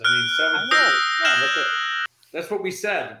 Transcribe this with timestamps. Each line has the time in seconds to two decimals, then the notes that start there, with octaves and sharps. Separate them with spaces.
0.05 F6 F#6 D7
0.71 D#6 E6 G6 A#6 C7 D7
1.25 F6 F#6 G#6 C7 E7 F#7